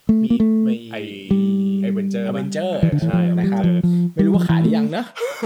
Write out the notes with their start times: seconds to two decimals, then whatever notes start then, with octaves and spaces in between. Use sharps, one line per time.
0.09 A3
0.30 A#3
0.40 A3
1.31 G3
2.83 E3
2.92 D3
3.02 E3
3.13 F3
3.43 G3
3.64 F3
3.83 F3
4.19 G3
4.34 F3
4.49 E3
4.65 A3